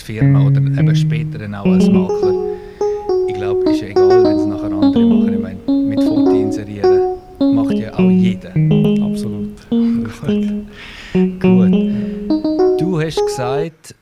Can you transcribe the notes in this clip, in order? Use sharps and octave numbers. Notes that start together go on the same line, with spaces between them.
C#3
D#3
F#3
G#3
F#3
G#4
F#4
G#4
F#4
D#4
F#4
F#4
D#4
C#4
A#3
G#3
C#4
C#4
D#4
C#4
F#4
F#4
C#4
G#3
F#3
D#3
G#3
G#3
A#3
G#3
F#3
F#3
G#3
D#4
D#4
F#4
G#4